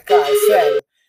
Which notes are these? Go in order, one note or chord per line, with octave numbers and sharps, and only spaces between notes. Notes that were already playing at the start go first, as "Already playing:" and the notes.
G#4
G#4
A4
C5
A4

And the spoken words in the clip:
cara. Sério.